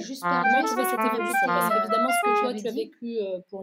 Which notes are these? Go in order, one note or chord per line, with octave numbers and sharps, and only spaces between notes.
F3
G5
A4
F#4
A3
F4
G5
F3
E5
E5
F5
G#4